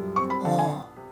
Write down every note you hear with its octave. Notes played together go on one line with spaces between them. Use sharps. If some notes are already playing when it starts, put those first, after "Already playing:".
Already playing: F#2 G3
C4 C#6
B5
D3 A5
G#5